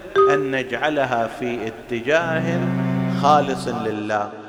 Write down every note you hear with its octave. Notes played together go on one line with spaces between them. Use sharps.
G4 D#6
C3 F#3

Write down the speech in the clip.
أن نجعلها في اتجاه خالص لله.